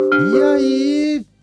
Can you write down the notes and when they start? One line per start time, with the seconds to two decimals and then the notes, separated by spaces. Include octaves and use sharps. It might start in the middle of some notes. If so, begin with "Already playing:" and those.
Already playing: D4 G4 C5
0.12 D4 F6
0.33 G4 C5